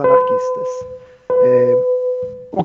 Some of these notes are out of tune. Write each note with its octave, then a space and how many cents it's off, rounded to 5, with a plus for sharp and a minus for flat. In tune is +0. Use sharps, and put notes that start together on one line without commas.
B4 +45
B4 +30